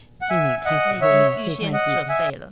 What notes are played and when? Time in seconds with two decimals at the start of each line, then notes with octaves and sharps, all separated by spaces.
0.22 F#5
0.30 E5 G#5
0.65 D#5 F#5
1.01 C#5 E5
1.73 D#5 F#5
2.09 E5 G#5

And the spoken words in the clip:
今年开始后面这块是准备了。